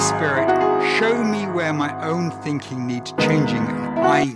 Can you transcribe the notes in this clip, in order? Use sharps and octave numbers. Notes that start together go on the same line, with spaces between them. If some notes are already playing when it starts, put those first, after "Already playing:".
Already playing: G#1 G#2 F#3 G#4
E4
F#4
G#4
F#1 E2 D#3 G#3 B3
E4
F#4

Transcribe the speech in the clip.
Spirit, show me where my own thinking needs changing, and I